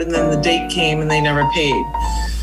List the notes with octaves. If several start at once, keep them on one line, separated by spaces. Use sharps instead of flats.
D3 F#3 A#3 D5
F#5
F#5
A5
A#5
A#5
A#5
A5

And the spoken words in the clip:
And then the date came, and they never paid.